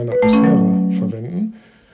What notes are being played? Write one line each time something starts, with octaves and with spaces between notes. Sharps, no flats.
B4
A3
C#4
F#3